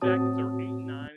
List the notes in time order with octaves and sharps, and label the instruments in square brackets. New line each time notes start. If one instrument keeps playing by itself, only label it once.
[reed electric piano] A2 C4 F#4 C#5 A5 D#6